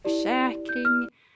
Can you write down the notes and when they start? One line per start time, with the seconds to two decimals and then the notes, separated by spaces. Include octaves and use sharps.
0.05 E4 G4 D5
0.69 G6
0.85 F6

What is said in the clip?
försäkring,